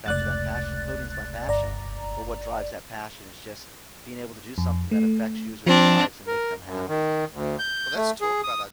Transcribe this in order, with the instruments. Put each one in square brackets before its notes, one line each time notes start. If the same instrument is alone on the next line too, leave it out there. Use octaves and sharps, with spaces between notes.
[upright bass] F1 C#2 [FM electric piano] D5 F#6 A6
[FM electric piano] G1 D5 A#5
F2
A3
[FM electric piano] F3 [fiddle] C4 D4
[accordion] A#4
F#2
D#3
D2
G6
A3
G#4
D#6